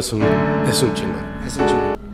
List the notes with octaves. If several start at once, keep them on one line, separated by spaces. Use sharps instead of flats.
F#2 D3 A3 D4
C#3 G#3 D4 F#4 A4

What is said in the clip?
es un, es un chingón. Es un chingo.